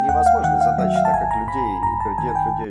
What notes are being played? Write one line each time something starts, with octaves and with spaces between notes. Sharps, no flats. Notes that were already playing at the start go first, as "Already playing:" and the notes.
Already playing: A3 G5
D#2 F#5
F5
D#3 F#5
F5
F#3 E5
F5
A5
G#1 G#5
A#5
G#1 B5
F#2 A#5
A5
D#3 G#5
G#5
G5